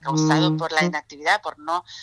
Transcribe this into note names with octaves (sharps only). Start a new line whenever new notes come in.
D#3
F3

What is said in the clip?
causado por la inactividad, por no